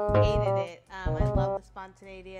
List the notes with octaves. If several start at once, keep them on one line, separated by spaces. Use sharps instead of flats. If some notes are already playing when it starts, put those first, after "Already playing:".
Already playing: G#3
G2
G#2
C#3
A#2
G3
C3 D#3
C3 G#3
C3 G3